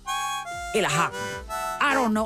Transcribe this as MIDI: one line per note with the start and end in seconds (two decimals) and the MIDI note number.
0.07 0.40 79
0.07 0.40 80
0.07 0.40 85
0.45 0.85 77
0.90 1.05 66
0.90 1.05 67
0.90 1.05 74
1.11 1.37 55
1.11 1.37 71
1.50 1.76 76
1.50 1.76 78
1.50 1.76 81
1.89 2.06 57
1.89 2.06 63
1.89 2.06 69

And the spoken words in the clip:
Eller har den. I don't know.